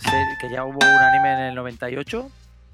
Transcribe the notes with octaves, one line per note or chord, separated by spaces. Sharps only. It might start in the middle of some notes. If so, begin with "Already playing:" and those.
A5
G5